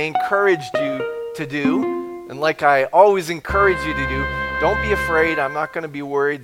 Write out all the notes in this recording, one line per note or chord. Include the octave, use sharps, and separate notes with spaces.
F#5
D#5
A#4
C4
F4
C#2 C5